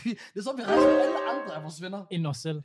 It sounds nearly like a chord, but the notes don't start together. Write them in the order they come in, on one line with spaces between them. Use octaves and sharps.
G4 D#4 C5 C#5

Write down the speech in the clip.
Vi, det er så, vi rejser med alle andre af vores venner, Inden os selv.